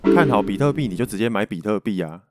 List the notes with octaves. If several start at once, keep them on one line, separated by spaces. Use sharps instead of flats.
G3 C#4 D4 E4 G4 A4